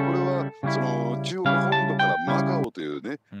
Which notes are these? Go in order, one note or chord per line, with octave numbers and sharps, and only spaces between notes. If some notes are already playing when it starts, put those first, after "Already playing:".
Already playing: C#3 G3 C#4 E4 A4
C#3 G3 C#4 E4
C#3 G3 C#4 E4 F5
A5
G5
C#3 G3 C#4 E4